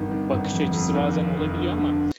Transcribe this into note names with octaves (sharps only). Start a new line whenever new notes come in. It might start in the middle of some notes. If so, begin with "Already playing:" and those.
Already playing: G1 C3 D#3
D#3
G1
F2
F2
D#2
F1
F1
D3
D3